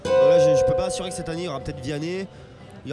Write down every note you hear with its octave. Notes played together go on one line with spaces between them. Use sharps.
B4 C5 F#5